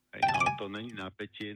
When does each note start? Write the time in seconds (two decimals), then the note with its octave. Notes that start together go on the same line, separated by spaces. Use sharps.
0.23 G5
0.29 A5
0.35 G#5
0.41 D6
0.47 G#5